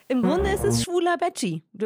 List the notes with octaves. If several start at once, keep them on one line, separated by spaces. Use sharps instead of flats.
F#3
C#2
A#2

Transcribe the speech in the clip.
im Grunde ist es schwuler Betschi.